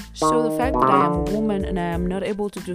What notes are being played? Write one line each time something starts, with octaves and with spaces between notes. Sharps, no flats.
D#3
B2
C3
C#3
D3